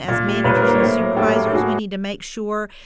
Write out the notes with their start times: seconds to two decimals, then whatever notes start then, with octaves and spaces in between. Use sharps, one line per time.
0.08 A#2
0.27 G3
0.44 A#2 B4 C#5
0.56 A#4 C5
0.62 A#3
0.68 A#4 C5
0.75 C#5
0.80 A2 A#4 C5
0.98 F#3
1.17 A2 G4 A4
1.35 A#3
1.48 A4
1.53 A2 F#4 G#4